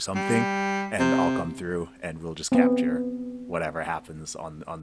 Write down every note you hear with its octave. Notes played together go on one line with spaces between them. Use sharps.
G3
C3
B3 C4